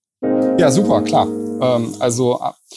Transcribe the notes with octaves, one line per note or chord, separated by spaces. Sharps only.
A#2 G#3 C4 D#4 A#4
G#2 G#3 A#3 D#4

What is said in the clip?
Ja, super, klar. Ähm, also äh,